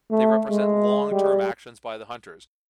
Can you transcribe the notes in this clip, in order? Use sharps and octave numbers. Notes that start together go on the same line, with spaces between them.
A3
G#3
G3